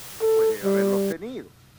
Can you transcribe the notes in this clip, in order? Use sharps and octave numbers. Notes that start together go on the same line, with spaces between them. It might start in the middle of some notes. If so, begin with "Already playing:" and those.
A4
G3